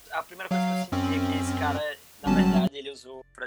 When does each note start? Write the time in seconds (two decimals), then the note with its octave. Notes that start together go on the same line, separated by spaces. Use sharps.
0.51 F#3 F5
0.92 F#2 C4 C#4
2.26 G1 F#3 G3 B3 C#4 A5